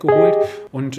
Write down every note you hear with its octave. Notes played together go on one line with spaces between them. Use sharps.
G4 G#4 D#5